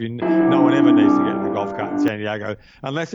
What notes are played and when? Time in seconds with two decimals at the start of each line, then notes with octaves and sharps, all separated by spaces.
0.22 F#3 E4
0.41 D3
0.60 D3
0.81 C3
1.01 G3
1.21 D2
1.40 G2
1.61 G2
1.80 D3